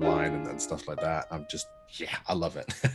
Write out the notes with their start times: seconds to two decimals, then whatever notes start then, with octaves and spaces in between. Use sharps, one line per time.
0.01 D4 E4 F4 G#4
0.98 D#5